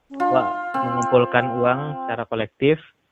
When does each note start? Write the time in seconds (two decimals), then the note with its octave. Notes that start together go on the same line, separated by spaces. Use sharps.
0.20 F4
0.74 C4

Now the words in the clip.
Wah, mengumpulkan uang secara kolektif